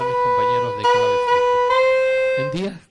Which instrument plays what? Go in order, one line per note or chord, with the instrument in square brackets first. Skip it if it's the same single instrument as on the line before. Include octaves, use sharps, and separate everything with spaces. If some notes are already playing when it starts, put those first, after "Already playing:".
[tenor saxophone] B4
B4
B4
C5